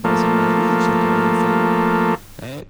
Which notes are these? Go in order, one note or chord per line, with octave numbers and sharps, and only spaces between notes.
F3 A3 A#3